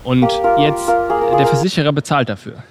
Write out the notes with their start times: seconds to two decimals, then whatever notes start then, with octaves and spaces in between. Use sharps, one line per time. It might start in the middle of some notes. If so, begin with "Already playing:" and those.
0.22 A#3 G4
0.44 F4 A#4
0.66 F4
0.88 F4 A#4
1.10 A#3 G#4
1.21 A#4
1.32 F4 G#4
1.45 A#4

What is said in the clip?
Und jetzt der Versicherer bezahlt dafür.